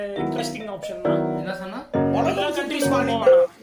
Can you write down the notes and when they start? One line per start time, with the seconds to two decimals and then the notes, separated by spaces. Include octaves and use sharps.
0.16 D#3 F#3 B3 E4 E5
0.38 F5
0.60 E5
0.83 D#5
1.05 D#3 F#3 B3 E4 D5
1.49 C#5
1.94 F#2 C#3 F#3 A#3 D#5
2.37 D5
2.82 F#2 C#3 F#3 A#3 C#5
3.26 C5